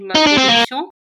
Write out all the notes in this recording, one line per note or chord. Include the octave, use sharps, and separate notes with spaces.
D#4
D4
C4
A#3